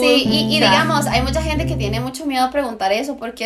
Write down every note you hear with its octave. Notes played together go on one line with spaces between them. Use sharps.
C3 A3
C3
C#2
C3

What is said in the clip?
Sí, y, y digamos, hay mucha gente que tiene mucho miedo a preguntar eso porque